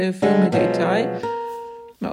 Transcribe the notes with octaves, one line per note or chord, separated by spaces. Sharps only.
D3 G3 G#3
B2 F3 F#3 G#3
A#4